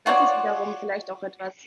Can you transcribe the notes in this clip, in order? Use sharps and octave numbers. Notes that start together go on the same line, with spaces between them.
F4 F#4 C#5 D5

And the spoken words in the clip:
das ist wiederum vielleicht auch etwas,